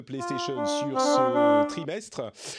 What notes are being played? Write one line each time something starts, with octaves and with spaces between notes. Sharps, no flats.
F4
D4
C4
D4
C4
D4